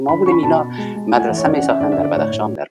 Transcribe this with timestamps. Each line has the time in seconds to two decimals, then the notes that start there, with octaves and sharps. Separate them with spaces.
0.09 D3 B5
0.26 C#4 C#6
0.32 B5
0.43 B2 A5
0.60 B2
0.78 G#3
0.95 G#3
1.12 A3 G#5
1.20 F#5
1.29 E3
1.38 C#5
1.46 C#3 D5
1.58 F#5
1.63 C#4
1.69 E5
1.80 D3 D5
1.92 E5
1.98 D3
2.03 D5
2.15 A2 C#5
2.32 A2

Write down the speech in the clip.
ما بودیم اینا مدرسه می ساختن در بدخشان در